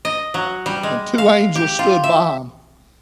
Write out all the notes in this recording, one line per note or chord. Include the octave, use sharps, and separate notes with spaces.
D#5
F#3
G3
G#3
F5
G4
F4
E5